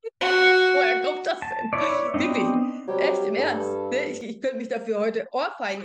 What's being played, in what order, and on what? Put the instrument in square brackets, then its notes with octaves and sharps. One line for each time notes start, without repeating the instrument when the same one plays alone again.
[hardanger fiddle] F#4
[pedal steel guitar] A5
E4 B4 C#5 D5
B3 C4 D4 D#4
[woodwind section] C3 F#3 G3 [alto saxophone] G4
[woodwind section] G2 [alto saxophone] A4